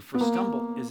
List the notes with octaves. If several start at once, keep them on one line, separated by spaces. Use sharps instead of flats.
B3
A#3